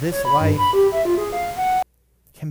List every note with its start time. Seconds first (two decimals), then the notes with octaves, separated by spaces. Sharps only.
0.11 C#5
0.25 B5
0.40 G2
0.57 B5
0.73 G4
0.92 E5
1.05 F4
1.18 G#4
1.32 F5
1.57 F#5